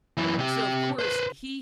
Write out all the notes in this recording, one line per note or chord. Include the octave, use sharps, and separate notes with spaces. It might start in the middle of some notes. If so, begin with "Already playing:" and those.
F#2 E3
C3 G4
B4 C5